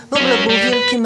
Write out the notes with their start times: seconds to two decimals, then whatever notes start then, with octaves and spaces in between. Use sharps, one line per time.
0.16 F#3 C#4
0.49 G3
0.73 B4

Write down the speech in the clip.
w ogóle był wielkim